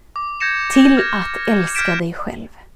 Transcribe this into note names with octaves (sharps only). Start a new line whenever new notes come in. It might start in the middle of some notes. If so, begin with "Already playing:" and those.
D6
G6 G#6 A#6 C#7 E7
F6 G#6 A#6
F6 G6 G#6 B6 D7 E7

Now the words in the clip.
till att älska dig själv